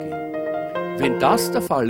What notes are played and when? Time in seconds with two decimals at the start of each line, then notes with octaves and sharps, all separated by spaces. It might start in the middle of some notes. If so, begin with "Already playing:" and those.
Already playing: D#3 D#5 F5
0.12 F5
0.34 D#5
0.46 D#5
0.54 F5
0.75 F3 C5
1.03 A#4
1.30 A#4